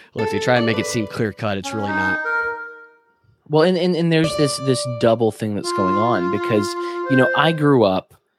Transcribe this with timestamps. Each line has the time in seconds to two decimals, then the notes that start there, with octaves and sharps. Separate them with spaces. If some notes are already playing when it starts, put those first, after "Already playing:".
0.18 A4
0.56 D5
0.73 B4
1.64 C#4
1.87 D#4
2.25 A#4
4.24 D5
5.62 F4
7.05 C5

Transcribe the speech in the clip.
Look, they try to make it seem clear cut. It's really not. Well, and, and and there's this this double thing that's going on because you know I grew up